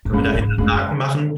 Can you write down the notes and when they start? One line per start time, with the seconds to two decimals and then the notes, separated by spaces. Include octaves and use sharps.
0.05 G#2
0.13 F#2 G#3 C#4 G#4
0.35 G#2
0.58 F#2 G#3 C#4 G#4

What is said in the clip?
können wir dahinter Haken machen.